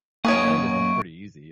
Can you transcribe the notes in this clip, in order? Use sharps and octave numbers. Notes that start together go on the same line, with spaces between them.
F#2 A#3 G#4 B4 C#5 D#5 C#6 D7